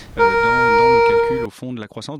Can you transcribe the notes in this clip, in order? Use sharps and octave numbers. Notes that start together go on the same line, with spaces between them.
A#4